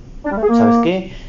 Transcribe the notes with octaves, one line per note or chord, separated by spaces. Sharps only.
D4
G3
A3
G#4
A#3